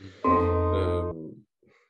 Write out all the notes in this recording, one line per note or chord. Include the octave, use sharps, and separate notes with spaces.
F2 B3 C4 D#4 A4 C6